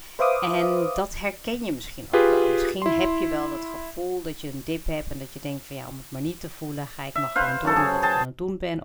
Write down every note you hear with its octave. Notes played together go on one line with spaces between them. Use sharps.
B4 C5 E5 F5 D6 D#6
F4 G4 G#4 B4
E4 C6
E5
B4 C5 F5
F#2 A4
G#4
G#4 G5 A5